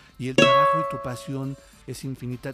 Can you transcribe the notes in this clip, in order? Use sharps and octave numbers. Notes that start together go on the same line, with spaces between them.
C#5 E5